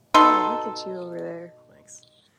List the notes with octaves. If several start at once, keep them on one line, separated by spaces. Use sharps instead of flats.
B2 D#4 A4 C6